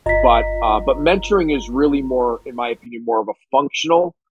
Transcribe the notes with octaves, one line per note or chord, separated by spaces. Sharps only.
G1 F4 D#5 A#5 B6